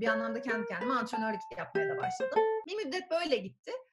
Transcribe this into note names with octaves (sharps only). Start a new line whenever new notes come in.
C#5
A#4
B4
A5
G4
F#5
C5
A4